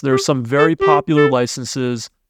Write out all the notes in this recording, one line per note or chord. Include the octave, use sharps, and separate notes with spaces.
G4
A4
G4
A4